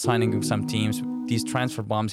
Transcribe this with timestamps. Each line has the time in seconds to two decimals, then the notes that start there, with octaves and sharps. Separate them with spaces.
0.04 A#2 F#4
0.27 D#3 B3